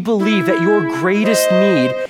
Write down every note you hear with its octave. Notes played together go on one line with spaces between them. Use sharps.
E4
C5 D#5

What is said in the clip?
believe that your greatest need